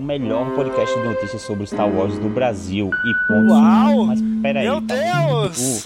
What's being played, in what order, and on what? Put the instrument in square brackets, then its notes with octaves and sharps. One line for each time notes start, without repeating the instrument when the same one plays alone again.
[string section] C3
C5
[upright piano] D#1 G#2 G#3
[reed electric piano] F#6
A3
D3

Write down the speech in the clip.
melhor podcast de notícias sobre Star Wars do Brasil e ponto Uau! final. Mas peraí, Meu talvez o único- Deus!